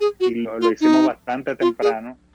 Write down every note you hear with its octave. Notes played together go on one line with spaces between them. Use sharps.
G#4
F#4
F4
D#4
F4
G#4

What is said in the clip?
y lo, lo hicimos bastante temprano